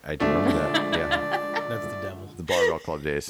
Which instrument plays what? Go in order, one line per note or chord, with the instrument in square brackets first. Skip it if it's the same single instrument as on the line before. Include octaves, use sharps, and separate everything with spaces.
[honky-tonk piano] A#1 D3 G#3 [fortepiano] A3 D4 [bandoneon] D5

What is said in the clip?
I do remember that. Yeah. That's the devil. The barbell club days.